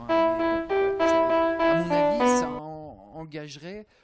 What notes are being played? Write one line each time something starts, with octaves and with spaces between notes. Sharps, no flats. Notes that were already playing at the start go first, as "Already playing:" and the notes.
E4
E4
G4
E4
E4
E4
D4
B3